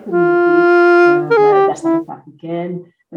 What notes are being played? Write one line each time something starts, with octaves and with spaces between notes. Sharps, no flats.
F4
A#4
G#4
G4
E4